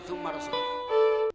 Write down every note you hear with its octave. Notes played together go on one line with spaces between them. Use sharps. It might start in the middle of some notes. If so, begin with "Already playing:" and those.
D4
B4
A4 D5